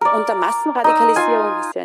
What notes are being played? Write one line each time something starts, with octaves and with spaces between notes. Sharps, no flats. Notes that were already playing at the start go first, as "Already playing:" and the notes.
A#4 D5
D#4 D#5 E6
F4 G#5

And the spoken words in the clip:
unter Massenradikalisierung ist sehr